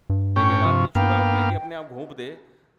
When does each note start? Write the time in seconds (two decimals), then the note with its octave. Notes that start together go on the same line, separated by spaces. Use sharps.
0.10 G2
0.36 A2 C#4 G5 C#6
0.64 C3 F3
0.95 G2 A#3 B3 F5 G5